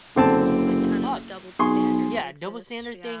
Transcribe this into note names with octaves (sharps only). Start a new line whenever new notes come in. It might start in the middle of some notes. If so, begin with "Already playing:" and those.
F#1 D3 C4 A5
B1 G#4 C6 C#6